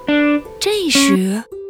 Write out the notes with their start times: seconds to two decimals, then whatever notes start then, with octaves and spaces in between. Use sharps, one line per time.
0.08 D4
0.95 C#4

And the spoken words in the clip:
这时，